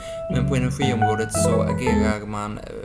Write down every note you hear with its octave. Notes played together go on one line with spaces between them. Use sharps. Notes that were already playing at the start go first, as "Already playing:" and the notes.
Already playing: E5
C#2 C#3 F#3
G#2 D#3 A3 F#5
F#5
F#2 E3 G#3 E5
B4
C#5
B4
D#2 D#3 G#3 B3 A4